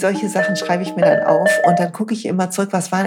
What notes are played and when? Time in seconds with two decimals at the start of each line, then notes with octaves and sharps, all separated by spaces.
0.15 D#4
0.39 A#4 D#5
0.62 A#4
0.86 D#4
1.02 D5
1.10 D#4 D#5
1.28 D5
1.33 A#4
1.46 D#5
1.58 A#4
1.64 F5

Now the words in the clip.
Solche Sachen schreibe ich mir dann auf und dann gucke ich immer zurück, was waren